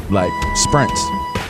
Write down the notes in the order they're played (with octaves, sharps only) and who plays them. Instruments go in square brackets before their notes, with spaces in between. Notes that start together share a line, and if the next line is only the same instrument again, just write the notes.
[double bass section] E3 G#3 [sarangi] B5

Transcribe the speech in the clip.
Like sprints.